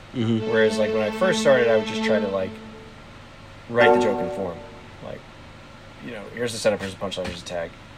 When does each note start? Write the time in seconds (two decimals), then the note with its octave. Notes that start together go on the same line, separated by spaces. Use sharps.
0.35 A3 A4
3.80 B3 F#4 A#4 D5 F#5 A5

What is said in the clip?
Mm-hmm. Whereas, like when I first started, I would just try to like write the joke in form, like you know, here's the setup, here's the punchline, here's the tag,